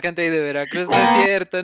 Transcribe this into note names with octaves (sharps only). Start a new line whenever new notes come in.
A#3 B3 G5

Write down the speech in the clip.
gente ahí de Veracruz, no es cierto,